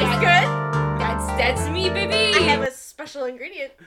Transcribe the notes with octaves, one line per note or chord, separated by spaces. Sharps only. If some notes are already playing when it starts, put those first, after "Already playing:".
Already playing: D2 D3 G3 A4 C5
F5
C5 E5
A#4 D5
D2 D3 G3 A#4 D5
A4 C5
G4 A#4
F2 E3 A3 A4
A#4 D5
C5 E5
F2 E3 A3 A4